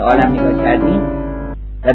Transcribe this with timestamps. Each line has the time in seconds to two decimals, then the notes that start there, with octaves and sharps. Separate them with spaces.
0.09 C#4
0.16 D2 C#3 G3 D4
0.37 C#4 E4
0.58 C#4 E4
0.80 D2 C#3 G3 D4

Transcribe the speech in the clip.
عالم نگاه کردین و